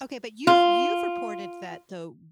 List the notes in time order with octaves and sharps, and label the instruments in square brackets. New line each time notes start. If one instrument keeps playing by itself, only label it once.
[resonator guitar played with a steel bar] F4